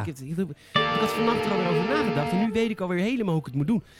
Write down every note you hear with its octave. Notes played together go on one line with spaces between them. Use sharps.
A#3 G4 A4 D5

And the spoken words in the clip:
ik, het- want ik had vannacht er alweer over nagedacht. En nu weet ik alweer helemaal hoe ik het moet doen.